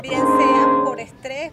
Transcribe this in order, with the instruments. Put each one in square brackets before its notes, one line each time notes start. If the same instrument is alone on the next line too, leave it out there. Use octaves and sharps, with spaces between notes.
[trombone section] D#2 D#3 C#4 D4 G#4 C5